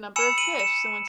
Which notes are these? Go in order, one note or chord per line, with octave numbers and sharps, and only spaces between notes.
G#5 B5 E6 C#7 E7
D#7 F#7
C#7 E7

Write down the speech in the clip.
number of fish. So once